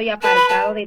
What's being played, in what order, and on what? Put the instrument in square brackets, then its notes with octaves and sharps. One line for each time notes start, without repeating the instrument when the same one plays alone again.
[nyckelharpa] B4 [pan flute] A5
[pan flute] B5
A5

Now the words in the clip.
y apartado de